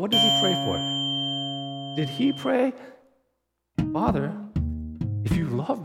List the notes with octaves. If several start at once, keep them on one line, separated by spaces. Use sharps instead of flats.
C#3 G7
D#4
G#3
D#2
G#2
G3